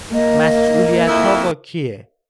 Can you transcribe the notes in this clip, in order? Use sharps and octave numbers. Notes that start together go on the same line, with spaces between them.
A#3 D#5
F2 E4